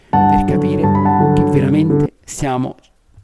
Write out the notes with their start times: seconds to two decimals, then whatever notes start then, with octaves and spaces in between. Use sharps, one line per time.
0.13 G2 F#5 A5
0.48 D3 F#3
0.83 G2 A5
0.95 B5
1.05 F#5 A5
1.19 D3 F#3
1.54 G2
1.90 D3